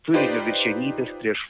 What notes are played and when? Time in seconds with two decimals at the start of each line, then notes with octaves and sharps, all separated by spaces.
0.14 D#4 F4 G4 B4 C5 D5